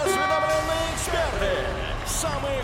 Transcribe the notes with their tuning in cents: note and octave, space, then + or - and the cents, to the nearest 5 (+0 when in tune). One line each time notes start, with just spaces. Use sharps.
G4 -45
G4 -35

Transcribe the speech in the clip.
осведомленные эксперты, самые